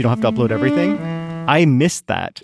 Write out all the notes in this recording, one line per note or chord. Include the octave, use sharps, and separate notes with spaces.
A3
D4
E3